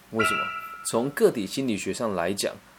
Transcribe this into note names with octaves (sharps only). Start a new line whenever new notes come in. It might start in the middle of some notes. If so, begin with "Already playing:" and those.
E6 F6 B6 D7 E7 F7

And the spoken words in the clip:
为什么？从个体心理学上来讲，